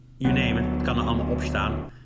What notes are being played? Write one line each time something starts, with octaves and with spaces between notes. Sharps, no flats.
D2 F#3 B3